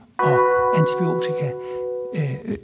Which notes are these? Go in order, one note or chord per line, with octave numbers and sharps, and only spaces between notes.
F#4 B4